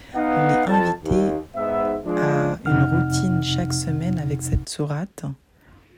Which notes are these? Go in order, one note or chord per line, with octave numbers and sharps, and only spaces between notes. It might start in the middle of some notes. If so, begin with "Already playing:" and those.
B3 D#4 F5 F#5
F2 A5
D#2
G#2 B3 E5
F3 G#3 D4
F2 C3 D#4 F#5 F6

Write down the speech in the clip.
On est invité à une routine chaque semaine avec cette sourate